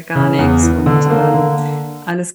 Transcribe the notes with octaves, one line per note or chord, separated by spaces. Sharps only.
C#3
E2
E3
D3
A#3
D3